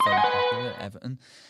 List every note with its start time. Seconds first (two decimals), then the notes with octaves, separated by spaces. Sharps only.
0.01 C6
0.06 D#5
0.12 F#5
0.18 G#5
0.24 B4